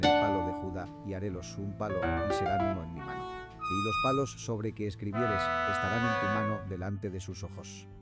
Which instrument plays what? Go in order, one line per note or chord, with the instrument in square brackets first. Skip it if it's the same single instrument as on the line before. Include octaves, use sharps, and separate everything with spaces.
[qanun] D4 F#5
[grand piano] C#5
E2
D5
G4
F5
E4
[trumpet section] F#4
D#6
[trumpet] B3 [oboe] E5
[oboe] C#5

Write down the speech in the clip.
el palo de Judá, y harélos un palo, y serán uno en mi mano. Y los palos sobre que escribieres, estarán en tu mano delante de sus ojos.